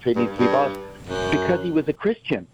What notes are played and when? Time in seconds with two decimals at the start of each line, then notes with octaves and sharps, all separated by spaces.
0.15 G2
0.38 G2
1.07 F#2